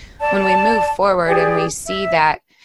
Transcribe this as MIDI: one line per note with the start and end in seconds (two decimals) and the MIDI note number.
0.21 0.90 74
0.21 0.90 81
1.25 1.62 67
1.25 1.62 68
1.25 1.62 74
1.85 2.15 76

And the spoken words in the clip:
when we move forward and we see that